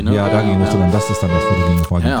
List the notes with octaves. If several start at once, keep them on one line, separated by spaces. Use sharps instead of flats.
E4 G4
E2 C#3 G3 E4 G4
A4 C#5
A2 E3 G3 A4 C#5